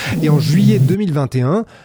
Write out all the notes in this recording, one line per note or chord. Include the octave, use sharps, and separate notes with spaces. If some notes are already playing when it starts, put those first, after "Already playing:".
D#3
C3
A#2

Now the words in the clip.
Et en juillet 2021,